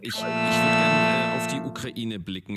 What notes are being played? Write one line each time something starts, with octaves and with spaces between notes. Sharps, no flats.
A#2 F3 A3 E6